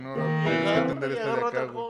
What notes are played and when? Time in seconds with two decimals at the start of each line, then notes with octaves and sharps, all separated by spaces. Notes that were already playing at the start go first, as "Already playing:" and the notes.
0.16 D#3 A#3
0.45 E3 B3
0.74 C4